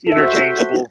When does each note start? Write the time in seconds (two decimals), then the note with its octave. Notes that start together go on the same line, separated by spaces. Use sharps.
0.07 A4
0.12 E5
0.17 F#4
0.22 C5
0.27 E5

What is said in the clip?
interchangeable.